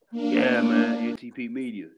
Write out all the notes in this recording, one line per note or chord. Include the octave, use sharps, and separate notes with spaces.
A#3 D4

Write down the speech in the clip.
yeah, man, NTP Media.